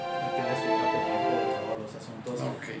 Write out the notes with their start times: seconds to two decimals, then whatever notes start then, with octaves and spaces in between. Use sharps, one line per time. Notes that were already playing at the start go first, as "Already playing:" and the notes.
Already playing: F4 C5 G5
0.42 E4 A4 E5 A5
1.01 E4 G4 C5 F5